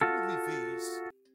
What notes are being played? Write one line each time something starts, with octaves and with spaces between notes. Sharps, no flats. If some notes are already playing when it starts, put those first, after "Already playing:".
F4 F#4 A4